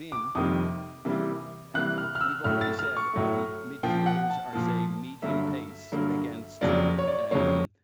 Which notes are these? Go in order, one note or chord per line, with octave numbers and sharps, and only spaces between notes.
D6
F2 C3 D#3 G3 A#3 D#6
C3 E3 G3 A#3
C3 E3 G3 A#3 F#6
F6
F6
E6
A2 F#3 A3 F6
A6
F6
C#6
A2 F#3 A3
A#2 F3 A#3 G5
F#5
A5
A#2 F3 A#3
G2 D3 F#3 A#3 E5
G2 D3 F#3 A#3
F2 C#3 F#3 A#3 D5
C#5
D5
F2 C#3 F#3 A#3 C#5